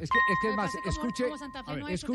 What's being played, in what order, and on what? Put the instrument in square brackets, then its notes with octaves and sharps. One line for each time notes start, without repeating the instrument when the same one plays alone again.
[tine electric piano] C6 A#6